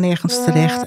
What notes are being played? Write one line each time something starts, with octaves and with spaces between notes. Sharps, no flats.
B3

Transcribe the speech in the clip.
nergens terecht.